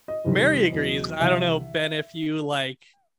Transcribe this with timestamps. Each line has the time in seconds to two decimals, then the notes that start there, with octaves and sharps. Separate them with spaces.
0.08 D#5
0.25 E2 C3 D#3 G3
0.72 E2 B2 F#3
1.19 C2 C3 E3 E5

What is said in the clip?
Mary agrees. I don't know, Ben, if you like.